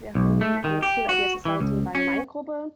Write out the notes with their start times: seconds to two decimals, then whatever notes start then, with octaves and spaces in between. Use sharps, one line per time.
0.15 B1
0.41 A3
0.64 D#3
0.83 G4
1.09 F#4
1.45 E3
1.60 C#2
1.95 C#4